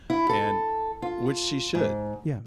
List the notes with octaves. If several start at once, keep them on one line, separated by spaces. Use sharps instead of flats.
E4
A4
F4
G#2